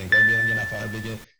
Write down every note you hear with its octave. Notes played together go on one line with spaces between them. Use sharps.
A6